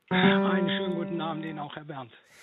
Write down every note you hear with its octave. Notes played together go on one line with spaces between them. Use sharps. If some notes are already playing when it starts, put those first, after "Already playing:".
F#3
G3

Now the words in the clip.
Einen schönen guten Abend Ihnen auch, Herr Bernd.